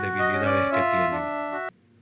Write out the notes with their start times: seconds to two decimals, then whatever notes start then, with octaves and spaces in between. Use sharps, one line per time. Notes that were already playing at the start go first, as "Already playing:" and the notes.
Already playing: F#4
0.19 D#5
0.33 C#4
0.46 D5
0.72 F4 E5
1.12 D4
1.52 F#4